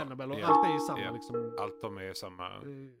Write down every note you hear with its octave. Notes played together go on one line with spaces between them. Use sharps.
D4 E4 A#4 G#5 C#6 D#6
A#4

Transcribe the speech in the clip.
Annabelle och ja. allt är ju samma ja. liksom Allt de är samma. eh,